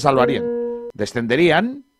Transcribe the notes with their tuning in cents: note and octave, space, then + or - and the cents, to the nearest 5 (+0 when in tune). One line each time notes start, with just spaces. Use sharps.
A#3 +35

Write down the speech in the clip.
salvarían. Descenderían